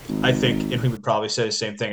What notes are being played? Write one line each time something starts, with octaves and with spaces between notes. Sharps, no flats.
G#1